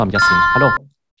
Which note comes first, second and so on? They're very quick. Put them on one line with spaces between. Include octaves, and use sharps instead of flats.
F6 A6 C6